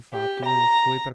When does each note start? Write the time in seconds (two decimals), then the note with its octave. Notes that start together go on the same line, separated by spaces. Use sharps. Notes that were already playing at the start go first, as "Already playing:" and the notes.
0.14 G4
0.44 A#5